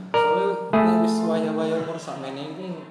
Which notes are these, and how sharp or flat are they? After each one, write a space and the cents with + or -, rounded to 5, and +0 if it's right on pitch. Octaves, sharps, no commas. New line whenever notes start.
A#4 +0 D5 +15
A3 +0 E4 -10 G#4 +0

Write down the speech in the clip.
soalnya nek wis waya-waya umur sakmene iki